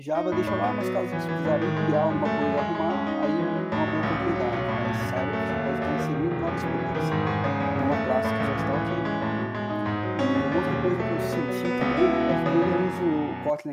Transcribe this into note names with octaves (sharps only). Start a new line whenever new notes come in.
D#4
A2
A2
B3
F#3
F#3
E3
E3
A2
D#3
G#3
G#3
F#2
A3
F#2
G#3
G#3
C#4
D#4
G#3
E3
F#3
A2
A1
C#2
F#3
F#3
B1
A2
A2
F#2
F#2
A3
D#2
F#3
D#2
D#3
E1
E1
F#2
E3
E3
D#3
G#2
G#2
C#3
E2
F#1
A3
A3
A2
C#2
E3
E3
C#4
G#3
A2
B2
G#3
D#4
G#2
F#3
C#4
D#2
D#2
E1
F#3
A3
F#3
B3
F#3
B3
C#2
E4
B2
E3
C#3
F#2
F#3
B2
B2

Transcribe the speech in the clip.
Java deixa lá, mas caso você precisar migrar alguma coisa, arrumar, aí é um, uma boa oportunidade, mas saiba que você pode estar inserindo novos bugs numa classe que já está ok. E uma outra coisa que eu senti também é que quando eu uso o Kotlin